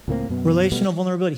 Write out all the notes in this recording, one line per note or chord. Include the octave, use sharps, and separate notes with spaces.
C#2 A2 A#3 C4
F#2 B2 B3
B2 G3 A3 B3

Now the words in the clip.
Relational vulnerability.